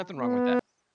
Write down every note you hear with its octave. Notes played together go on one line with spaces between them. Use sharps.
B3